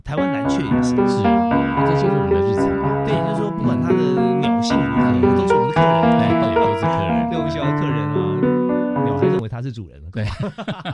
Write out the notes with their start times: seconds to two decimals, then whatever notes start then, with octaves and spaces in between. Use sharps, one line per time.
0.17 C#4
0.45 C#2
0.71 B2
0.98 G3
1.24 A#3
1.51 C#2
1.77 C#3
2.04 G3
2.31 G3
2.57 C#2
2.84 C#3
3.10 E3
3.36 E4
3.64 B2
3.90 F#3
4.17 A#3
4.43 A#3
4.70 C#2
4.97 B2
5.23 G3
5.50 A#4
5.76 E3
6.03 A#3
6.30 E4
6.56 A#4
6.83 E3
7.09 A#3
7.36 E4
7.62 D3
7.89 D3
8.16 F#3
8.43 B3
8.69 D4
8.96 C#3
9.22 F#3